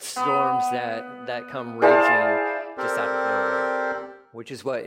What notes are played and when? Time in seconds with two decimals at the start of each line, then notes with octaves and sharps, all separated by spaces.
0.16 B3
1.82 E4 G#4 C5 D5 F5 A5
2.77 C4 G4 A4 A#4 C5 D5